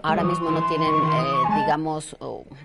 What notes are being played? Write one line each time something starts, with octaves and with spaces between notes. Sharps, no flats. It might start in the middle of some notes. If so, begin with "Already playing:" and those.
G#3
F#3 D#6
E3 C#6
C6
D#3
E3 C6
C6
D#3 C#6
E3
D#3 C6
E3 D#6
C#6
G#5
G#3 A5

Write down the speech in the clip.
Ahora mismo no tienen, eh, digamos, o